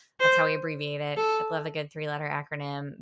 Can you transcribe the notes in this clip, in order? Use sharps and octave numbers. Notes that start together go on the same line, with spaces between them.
C5
A4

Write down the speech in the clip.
that's how we abbreviate it. I love a good three letter acronym.